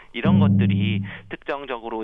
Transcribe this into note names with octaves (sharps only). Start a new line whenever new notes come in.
G#2 C#3 F3 G3